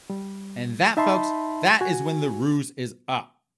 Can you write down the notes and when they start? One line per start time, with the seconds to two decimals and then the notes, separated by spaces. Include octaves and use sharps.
0.10 G3
0.97 D#4 E5 A5 B5 C6
1.81 F#4 G#5